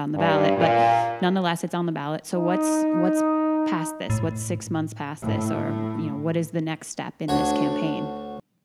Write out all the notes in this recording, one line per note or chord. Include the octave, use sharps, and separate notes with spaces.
G2
A#2
D#4
A2
A2
D2 D4 F#4 C#5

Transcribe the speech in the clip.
on the ballot. But nonetheless it's on the ballot. So what's what's past this? What's 6 months past this? Or you know what is the next step in this campaign